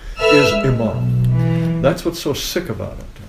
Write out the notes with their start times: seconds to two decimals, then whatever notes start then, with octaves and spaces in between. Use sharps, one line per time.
0.19 A4 B4 E5 E6 F6
0.50 G#3
0.91 B1
1.31 E3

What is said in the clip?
is immoral. That's what's so sick about it.